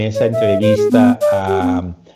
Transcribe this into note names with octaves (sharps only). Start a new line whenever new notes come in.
C#5
E5
C5
G#4
B3
D5
G4
C4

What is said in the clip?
esa entrevista a,